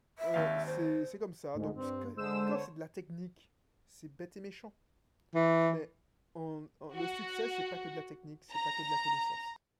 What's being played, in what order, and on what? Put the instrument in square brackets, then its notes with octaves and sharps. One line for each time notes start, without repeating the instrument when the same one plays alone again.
[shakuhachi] E5
[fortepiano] G#1 D#2 F5
[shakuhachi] C5
[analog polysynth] D2 G#2
[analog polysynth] G2 [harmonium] C4
[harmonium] D3 C5 [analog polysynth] G#3 E6 E7
[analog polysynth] C#5
[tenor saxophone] E3
[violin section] F#4
A#5